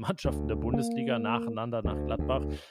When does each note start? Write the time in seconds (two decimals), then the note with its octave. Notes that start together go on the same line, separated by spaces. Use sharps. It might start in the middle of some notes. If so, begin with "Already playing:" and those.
0.25 D2
0.74 A#3
1.85 D2
2.19 D2